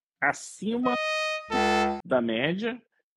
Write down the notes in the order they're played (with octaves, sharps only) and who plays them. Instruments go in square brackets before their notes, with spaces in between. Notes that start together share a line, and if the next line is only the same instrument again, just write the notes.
[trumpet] D#5
[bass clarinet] C#2 [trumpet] A4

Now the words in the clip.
acima da média,